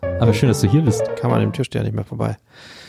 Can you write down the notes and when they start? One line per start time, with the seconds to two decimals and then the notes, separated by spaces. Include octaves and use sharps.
0.03 F2 C#5
0.25 A#4
0.45 C#3 G3 A4
0.67 G4
0.87 A#2 A4
0.99 C#5
1.09 A#4
1.29 F3 A3 C#5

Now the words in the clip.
Aber schön, dass du hier bist. kam an dem Türsteher nicht mehr vorbei.